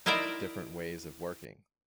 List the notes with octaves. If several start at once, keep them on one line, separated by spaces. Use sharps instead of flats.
D#4 E4 A#4 C5 D5 E5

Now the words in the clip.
different ways of working